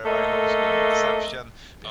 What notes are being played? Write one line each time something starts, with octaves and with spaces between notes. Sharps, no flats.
A3 A#3 A4 D#5 E5